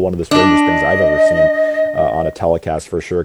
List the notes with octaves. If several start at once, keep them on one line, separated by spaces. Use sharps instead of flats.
D4 D#5